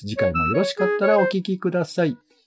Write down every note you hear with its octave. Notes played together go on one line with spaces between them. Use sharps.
C#5
E6
C#5
G#4
C#5
C5